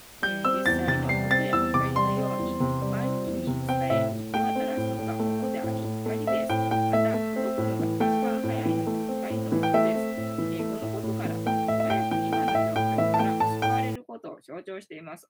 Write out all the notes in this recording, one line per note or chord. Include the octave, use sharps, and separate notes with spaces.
G3 G6
C4 E6
E2 A6
C3 A6
G3 C7
C4 A6
E2 E6
C3 D6
G3 C6
C4
E2
C3
G3
C4
E2
C3
C4 G5
A2 E5
A2
A3 G5
C4
A2
A2
A3
C4
A2
A2
A3
C4 E5
A2 G5
A2 G5
A3 E5
A3
C4
A2
E3
A3 G5
C4
A2
E3
A3
C4
A2
E3
G5
A3 E5
C4
A2
E3
A3
A2
A2
E3
A3 G5
A2 E5
E5
A2 G5
E3 G5
A3 G5
G5
A2 E5
A2 G5
E3 E5
A5
A3 G5
A2 A5
A2 G5